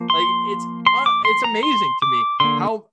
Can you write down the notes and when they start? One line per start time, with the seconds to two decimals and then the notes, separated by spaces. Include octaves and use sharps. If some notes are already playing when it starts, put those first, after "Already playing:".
Already playing: F3 A#3
0.10 C6
0.86 C6
1.06 D6
1.25 C6
1.44 A#5
1.63 C6
2.02 D6
2.40 D3 A#3 C6